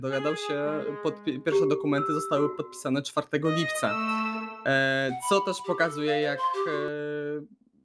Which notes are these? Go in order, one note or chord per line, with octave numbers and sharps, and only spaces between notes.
G#4
G#3
G4
E6
F#4
D#5
A3 E6
F#5
B5
G4
A4
F5
C5
C6
G4
F#4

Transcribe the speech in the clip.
Dogadał się, podpi- pierwsze dokumenty zostały podpisane 4 lipca, E, co też pokazuje, jak e,